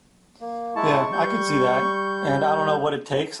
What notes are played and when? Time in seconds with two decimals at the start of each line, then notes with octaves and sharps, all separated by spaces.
0.41 A#3
0.76 G#3 E4 A5 C#6
1.13 G3 G6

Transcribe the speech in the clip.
Yeah, I could see that. And I don't know what it takes.